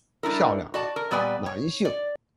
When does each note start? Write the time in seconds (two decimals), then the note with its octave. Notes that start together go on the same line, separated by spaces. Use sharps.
0.23 G3 D4 E4 A#4
0.74 F#4 D5 A5
0.96 A#4
1.11 A#2 G3 B3 B4 D5 G#5
1.46 C#5
1.85 D5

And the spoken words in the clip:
漂亮的男性，